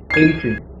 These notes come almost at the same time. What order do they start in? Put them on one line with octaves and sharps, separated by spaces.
C7 G#6 D#7